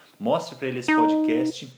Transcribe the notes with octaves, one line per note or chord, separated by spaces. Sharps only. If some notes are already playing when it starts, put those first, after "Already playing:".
D#4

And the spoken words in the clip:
mostre para ele esse podcast